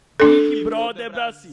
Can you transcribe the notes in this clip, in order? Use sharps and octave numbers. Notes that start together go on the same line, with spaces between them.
D4 A4